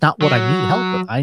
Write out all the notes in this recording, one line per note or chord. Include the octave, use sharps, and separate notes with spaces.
F#3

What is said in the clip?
not what i need help with i